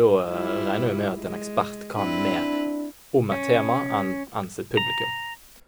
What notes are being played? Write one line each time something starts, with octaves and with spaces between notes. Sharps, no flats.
G3 E4 F4
G#3
C4 D4 E4 B4
C#4
A#5